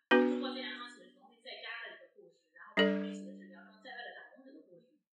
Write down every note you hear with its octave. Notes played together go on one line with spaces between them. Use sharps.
B3 D4 F#4 B4
G3 D4 A4 D5